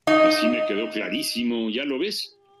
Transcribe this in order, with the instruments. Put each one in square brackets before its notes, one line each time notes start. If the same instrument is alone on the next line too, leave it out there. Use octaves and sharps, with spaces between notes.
[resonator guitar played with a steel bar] D#4 D#5